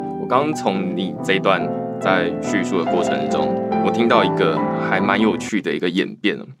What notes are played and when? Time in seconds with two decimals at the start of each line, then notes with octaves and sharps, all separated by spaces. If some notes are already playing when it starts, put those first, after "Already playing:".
Already playing: E2 D3 G3 B3 G5
0.31 B2 B3 B5
0.53 G5
0.74 A2 F3 C4
1.16 C3 E3 B3
1.58 B2 A3 C4 F5
2.01 E2 D3 A3 C4 E5
2.44 B2 B3 E5
2.86 A2 G3 C4 F5
2.97 E5
3.07 F5
3.29 A2 G3 C4
3.71 A2 F3 A3 G5
4.13 G2 E3 G3 A5
4.57 A2 E3 G3 C4 B5
4.98 E2 B2 B3 B5
5.20 B5